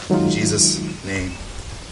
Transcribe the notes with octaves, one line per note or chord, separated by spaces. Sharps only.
D#3 F#3 G#3 D#4 F4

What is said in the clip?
In Jesus' name,